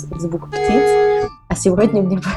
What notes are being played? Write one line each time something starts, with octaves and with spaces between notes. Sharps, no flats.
G#4 A#4 F#5